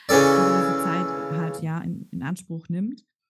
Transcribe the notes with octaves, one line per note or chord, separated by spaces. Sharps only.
C#3 E3 C#4 A4 D5